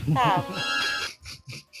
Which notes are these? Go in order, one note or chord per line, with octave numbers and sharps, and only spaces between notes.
B3 C#4
E6 F6 G6 G#6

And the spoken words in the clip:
Tá.